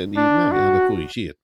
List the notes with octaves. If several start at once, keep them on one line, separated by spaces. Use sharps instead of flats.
D4
F#4